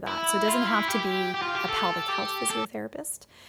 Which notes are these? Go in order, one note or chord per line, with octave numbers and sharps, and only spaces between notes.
E4
F4
E4
G4
G4
F4
G4
A4
G4
A4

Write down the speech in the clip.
that. So it doesn't have to be a pelvic health physiotherapist.